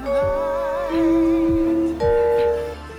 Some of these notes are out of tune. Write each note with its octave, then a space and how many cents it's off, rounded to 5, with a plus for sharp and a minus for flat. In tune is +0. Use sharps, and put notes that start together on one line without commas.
C#5 +0 C#6 +30
E4 +0 C#5 -35 B5 +0
A#4 +15 D5 +0 A5 -35